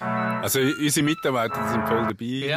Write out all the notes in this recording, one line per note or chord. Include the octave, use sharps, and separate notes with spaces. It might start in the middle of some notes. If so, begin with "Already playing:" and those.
Already playing: B2 F#3 A3
E6
F6
E6
F2 C#3 E3 A3 E6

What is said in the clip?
Also unsere Mitarbeiter sind voll dabei ja.